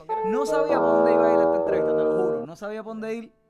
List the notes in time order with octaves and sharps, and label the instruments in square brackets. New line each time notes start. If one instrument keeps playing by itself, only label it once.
[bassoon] A4
D#3
E2
D#2